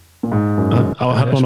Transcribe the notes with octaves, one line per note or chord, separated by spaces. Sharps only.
A#2
G#2
F#2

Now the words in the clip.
ja aber ja, hat man spannend.